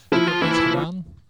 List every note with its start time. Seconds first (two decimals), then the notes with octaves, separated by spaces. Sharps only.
0.12 F3 E4
0.27 F4
0.41 E3 E4